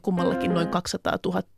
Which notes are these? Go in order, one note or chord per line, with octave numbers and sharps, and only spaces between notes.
C4
F4
G#3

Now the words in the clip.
Kummallakin noin 200 000